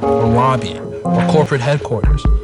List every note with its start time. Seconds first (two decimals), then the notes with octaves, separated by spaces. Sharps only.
0.02 A#3 C#4 G#4 C#5 F5
1.05 F3 C4 F4 C5